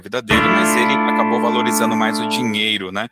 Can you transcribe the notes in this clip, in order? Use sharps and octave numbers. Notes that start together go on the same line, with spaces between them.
A3 D4 E4 F4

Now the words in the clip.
vida dele, mas ele acabou valorizando mais o dinheiro, né?